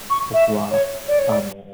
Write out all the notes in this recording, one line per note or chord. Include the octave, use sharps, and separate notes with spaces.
C#6
E5
C#5
D5
C#5
D5